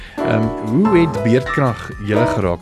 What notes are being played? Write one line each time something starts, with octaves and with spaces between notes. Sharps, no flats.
D4 E4 F#4 A#4
E1 A5 C6 E6
B4 E5
D6 E6 A6 A#6
D#4 E4 B4 D5 E5 A#5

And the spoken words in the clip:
Ehm um, hoe het beerdkrag julle geraak?